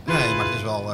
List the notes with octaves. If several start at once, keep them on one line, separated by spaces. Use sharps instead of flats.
E4 F4 G#4 B4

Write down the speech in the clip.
Nee, maar het is wel...